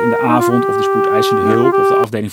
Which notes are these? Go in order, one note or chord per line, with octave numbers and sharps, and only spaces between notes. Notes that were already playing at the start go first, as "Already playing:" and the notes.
Already playing: A#4
D#4
F4
G4
F4
G4